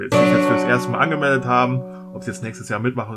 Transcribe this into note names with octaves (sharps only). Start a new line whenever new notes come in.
F#3 D4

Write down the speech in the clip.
jetzt sich jetzt für das erste Mal angemeldet haben, ob sie jetzt nächstes Jahr mitmachen